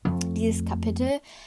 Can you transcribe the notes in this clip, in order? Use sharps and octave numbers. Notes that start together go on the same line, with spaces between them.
F2 A3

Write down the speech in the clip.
dieses Kapitel.